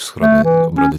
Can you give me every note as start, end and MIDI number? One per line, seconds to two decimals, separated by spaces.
0.19 0.39 57
0.44 0.66 52
0.76 0.89 61